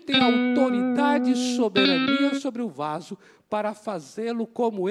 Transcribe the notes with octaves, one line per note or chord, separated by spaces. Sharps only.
C4
B3
C4
C#4
C4
C#4